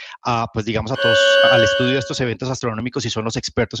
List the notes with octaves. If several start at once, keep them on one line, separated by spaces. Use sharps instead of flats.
C#5 F#6 G6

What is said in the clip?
a pues digamos a todos, al estudio de estos eventos astronómicos y son los expertos